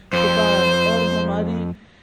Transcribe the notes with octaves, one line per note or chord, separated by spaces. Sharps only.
F2 C5